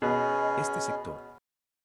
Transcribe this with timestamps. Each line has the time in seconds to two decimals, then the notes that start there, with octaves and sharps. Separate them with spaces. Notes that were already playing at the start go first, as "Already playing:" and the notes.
0.02 B2 C#4 G#4 B4 D#5